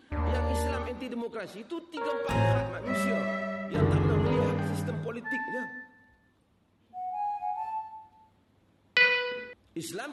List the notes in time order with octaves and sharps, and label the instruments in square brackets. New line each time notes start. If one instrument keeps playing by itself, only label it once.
[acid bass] D#2 [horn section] A#3 D4
[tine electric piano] A#4 C#5
[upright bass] A1 [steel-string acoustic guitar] F#2 F3 C4 [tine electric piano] G#5 A#5
[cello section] G3 E5 [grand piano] C#5
[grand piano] F#1 [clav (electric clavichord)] C#2 F#2 D3 [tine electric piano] D#3 [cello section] C4 D4 G#4
[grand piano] G2 [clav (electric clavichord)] B3 A#4
[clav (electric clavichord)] G5
[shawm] A5
[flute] F#5
G#5
F#5
A5
[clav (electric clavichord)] B4